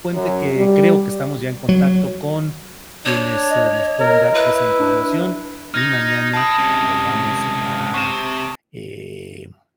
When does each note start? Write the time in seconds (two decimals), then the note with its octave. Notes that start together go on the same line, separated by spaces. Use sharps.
0.13 F#2
0.56 G3
1.69 F#3
3.05 D4 C#5
3.50 D#5
4.00 A#4
4.34 E4 B4
4.79 D4
5.74 D#4 F6 G#6 A#6
6.33 F5 A5 B5 D#6
6.58 C#2 C3
7.94 C3 C#6 E7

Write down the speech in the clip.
Puente, que creo que estamos ya en contacto con quienes eh, nos puedan dar esa información y mañana lo vamos a... Eh,